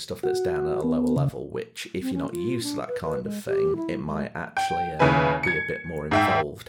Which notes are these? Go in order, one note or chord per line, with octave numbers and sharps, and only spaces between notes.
F#4
B3
C#3
C4
C#4
F4
D4
B4
B4
G#3
G4
E4
G#3
G5
D#2 C#3 E4 B4 G#5
G#6 C#7
G#2 E5 G5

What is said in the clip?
stuff that's down at a lower level, which if you're not used to that kind of thing, it might actually um, be a bit more involved.